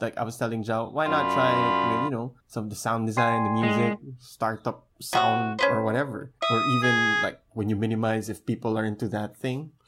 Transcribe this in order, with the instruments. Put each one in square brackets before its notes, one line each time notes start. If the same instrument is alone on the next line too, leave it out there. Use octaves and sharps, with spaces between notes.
[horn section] F#2 F4 D5 B5
[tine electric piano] D5 G#5 [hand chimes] G5 C6 C7
[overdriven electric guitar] G#3
[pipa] C3 F#4 F#5
C#4 B4 C5
[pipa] E5 [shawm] D#6
[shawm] G#4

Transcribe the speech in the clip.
Like I was telling Zhao, why not try it with, you know, some of the sound design, the music, startup sound or whatever. Or even like when you minimize if people are into that thing.